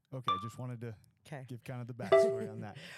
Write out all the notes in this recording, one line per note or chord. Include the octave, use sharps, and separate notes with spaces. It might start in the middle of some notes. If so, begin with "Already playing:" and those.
D6
G4 E5